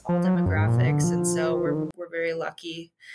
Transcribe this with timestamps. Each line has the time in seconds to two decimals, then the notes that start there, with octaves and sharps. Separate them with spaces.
0.09 F3
0.24 F#3
0.35 F3
0.46 F#2
0.56 G#2
0.67 A#2
0.77 B2
0.88 D3
1.04 F3
1.66 D3
1.74 D#3